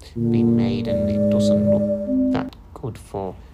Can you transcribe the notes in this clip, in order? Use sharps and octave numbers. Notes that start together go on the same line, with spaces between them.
A#2 D3
G#2 D5
C4